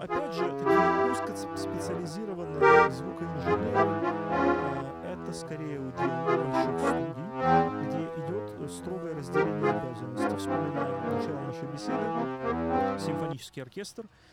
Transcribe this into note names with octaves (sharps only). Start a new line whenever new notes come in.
E3 F4 G#4
C#3 F4 G#4
F2 E4 G4
G2
E3
G2
E2
E3
E2
F2 G4 A#4
E3
F2
G#2 F4 G#4
E3 E4 G4
G#2 C#4 F4
E2 C#4 F4
E3
E2
E3
C3
F2
E3 C#4 F4
C3 F4 G#4
E2 C4 E4
E3 A#3 C#4
C3
E2 C4
G#2
E3
G#2
F2
E3
F2
G#2 G4 A#4
E3 F4 G#4
G#2
G2 C#4 F4
E3 C4
G2 A#3 C#4
G#2 A#3
E3
G#2
E3 C4
C3 A#3
E2 A#3
G2 C4
E3